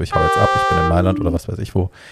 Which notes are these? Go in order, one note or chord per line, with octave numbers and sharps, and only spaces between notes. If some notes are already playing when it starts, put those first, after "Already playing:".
G4 A#4
C5
A#4
E4
D4
C4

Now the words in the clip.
ich hau jetzt ab, ich bin in Mailand oder was weiß ich wo.